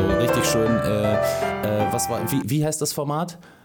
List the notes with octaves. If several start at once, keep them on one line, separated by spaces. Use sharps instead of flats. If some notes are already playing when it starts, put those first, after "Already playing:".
Already playing: E3
D5
D2 C5
D5
C3 D5
F1 E5
D5
E5
G3 F5
F2 G5
F3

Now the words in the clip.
So richtig schön. Äh, äh, was war, wie, wie heißt das Format?